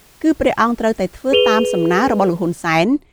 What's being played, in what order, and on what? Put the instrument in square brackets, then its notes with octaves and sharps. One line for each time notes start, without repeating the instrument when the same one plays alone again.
[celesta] G#4 B4 D#7 F7 G7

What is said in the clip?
គឺព្រះអង្គត្រូវតែធ្វើតាមសំណើរបស់លោកហ៊ុនសែន